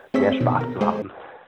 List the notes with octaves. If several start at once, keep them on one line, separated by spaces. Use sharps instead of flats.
A3 C4 G#4 C#5 E6 B6
B2 D#3
A#4
G#3 A3 C5